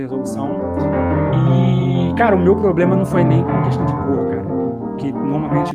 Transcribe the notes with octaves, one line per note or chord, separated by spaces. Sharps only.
G3 D4
A2
G3 D4
F2
D#3 G3 D4
F2
D#3 G3 D4
C2
C3 F3
C2
C3 F3
F2
D3 A3
F2
D3 A3
D2
C3 F3 A3 D4
D2
C3 F3 A3 D4
F1
D#2 D3
F1
D#2 D3
G2
F3 C4 G4 A#4
G2
F3 C4 G4 A#4
A#2
G3 A#3 D#4
A#2
G3 A#3 D#4
D2
D3 F3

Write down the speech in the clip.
resolução. E, cara, o meu problema não foi nem com questão de cor, cara. Que normalmente